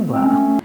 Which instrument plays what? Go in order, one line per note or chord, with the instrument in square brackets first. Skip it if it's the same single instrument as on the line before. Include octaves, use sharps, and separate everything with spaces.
[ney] G#3 [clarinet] C4
[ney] A3 [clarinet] C#4